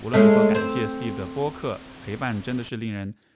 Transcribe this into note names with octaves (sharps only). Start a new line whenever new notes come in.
G#3 A3 C#4
C4